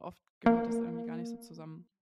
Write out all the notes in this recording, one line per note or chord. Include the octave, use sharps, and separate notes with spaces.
A#3